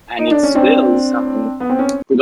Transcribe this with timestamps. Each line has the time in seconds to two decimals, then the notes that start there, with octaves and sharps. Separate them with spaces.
0.19 D#4
0.31 D4
0.43 C#4
0.55 C4 D4
1.60 B3
1.70 C4
1.79 C#4